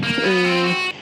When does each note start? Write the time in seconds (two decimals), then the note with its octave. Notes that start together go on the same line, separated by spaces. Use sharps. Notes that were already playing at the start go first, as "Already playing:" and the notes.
0.03 A#3
0.24 B3
0.45 C4
0.64 F#4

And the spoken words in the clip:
eh,